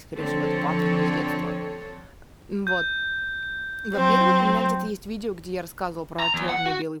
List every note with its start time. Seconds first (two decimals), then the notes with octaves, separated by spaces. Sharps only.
0.18 F2 D3 F3 C4 A4 C#5
2.67 G6
3.94 F#3 C4
6.20 A#5
6.34 E2
6.49 F#5
6.66 F#4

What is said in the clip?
скорее всего, это паттерны из детства. Вот. Во-первых, у меня где-то есть видео, где я рассказывала про черные и белые